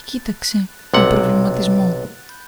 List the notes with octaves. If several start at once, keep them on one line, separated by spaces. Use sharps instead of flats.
B1 C3 F#5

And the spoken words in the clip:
κοίταξε με προβληματισμό.